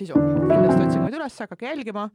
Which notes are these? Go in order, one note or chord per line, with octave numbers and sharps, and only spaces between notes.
E2 D3 D4
E2
F#4
E4
E3 F#3 F#4
C4
E3